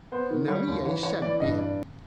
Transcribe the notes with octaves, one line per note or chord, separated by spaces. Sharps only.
B3 C5
D#3
G3 C#5
D#2
E3 C#5
E3 C#5
E3 D5
G2 D#5
D5